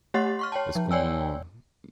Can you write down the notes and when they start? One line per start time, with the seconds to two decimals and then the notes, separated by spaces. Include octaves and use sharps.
0.14 A3 G4 C#5 F#5 C6 A6
0.39 C6 C#6 F6
0.52 C#5 G5 A5
0.75 F3
0.91 C#5 D5 G5 G#5 E6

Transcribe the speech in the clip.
Es como.